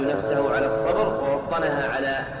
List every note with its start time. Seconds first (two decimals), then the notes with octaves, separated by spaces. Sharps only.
0.04 A2
0.13 G2
0.22 A2
1.61 A2